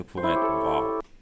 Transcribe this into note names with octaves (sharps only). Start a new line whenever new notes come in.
C5
E4
C#5
G4
A4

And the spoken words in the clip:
und gefunden hat, wow,